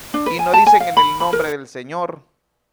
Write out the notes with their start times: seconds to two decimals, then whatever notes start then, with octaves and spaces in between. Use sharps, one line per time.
0.14 D4
0.26 B4
0.39 G#5
0.54 A5
0.66 G#5
0.80 F5
0.97 B5
1.20 B5
1.33 A#4